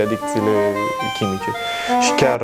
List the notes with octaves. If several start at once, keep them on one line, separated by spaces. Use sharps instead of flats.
D5
D4
C4
D#4
C5
G5
D#6
A#4
F5
B3
D4
A#3